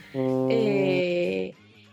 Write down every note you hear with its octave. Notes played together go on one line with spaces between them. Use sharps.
C3
C#3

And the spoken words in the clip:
Eh,